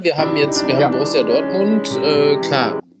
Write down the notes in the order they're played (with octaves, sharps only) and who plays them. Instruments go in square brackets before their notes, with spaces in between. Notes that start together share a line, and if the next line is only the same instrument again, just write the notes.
[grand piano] C3 D4 E4
C3 D#4
D4
E3
G#3 D4
G#3
C#4
G#3
G#3
C3
C3
E3
G#3